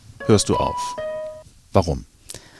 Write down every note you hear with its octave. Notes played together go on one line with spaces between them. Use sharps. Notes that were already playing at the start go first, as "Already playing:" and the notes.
C#5
B5
D#5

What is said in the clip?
hörst du auf. Warum?